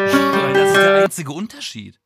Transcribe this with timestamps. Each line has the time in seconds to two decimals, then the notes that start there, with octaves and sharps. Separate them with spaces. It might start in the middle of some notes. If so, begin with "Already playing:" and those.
Already playing: G3
0.13 C#4
0.33 G3
0.54 G4
0.74 G3